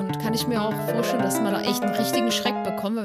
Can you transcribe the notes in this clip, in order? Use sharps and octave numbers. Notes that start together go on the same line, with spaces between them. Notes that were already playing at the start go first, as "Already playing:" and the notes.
Already playing: A4
D3
E2 A4
D3
G#3
D3
E5
F3 B4 D5
C5 E5
G#3
D5 F5
C3
E4
G#3
B3
G#3 D5 F5
C3 D5 F5
F4 D5 F5
G#3
G#3 G#5
F5
E5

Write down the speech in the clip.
und kann ich mir auch vorstellen, dass man da echt einen richtigen Schreck bekommt, weil